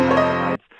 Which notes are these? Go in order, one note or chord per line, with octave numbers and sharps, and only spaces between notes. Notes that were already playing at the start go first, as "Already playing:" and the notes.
Already playing: F2 C3 F3 C5
C#5
D#5